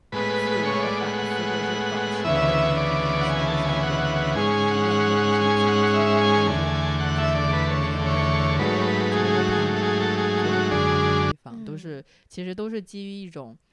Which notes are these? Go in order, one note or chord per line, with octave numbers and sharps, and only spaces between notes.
A2 G#3 B3 B4
C#5
D5
F#5
F#5
D2 C#3 E3 B3 E5
D5
F#5
G#5
A5
G#5
F#5
G#2 G#3 C#4 G#5
G#5
F#5
F#5
G#5
F#5
E5
G#5
E2 D3 A3 G#5
F#5
E5
D5
B4
C#5
C#5
G#2 F#3 A3 B4
C#5
B4
G#4
G#4
F#4
G#4
A4
G#4
A4
G#4
F#4
F#2 D3 G#3 D4 G#4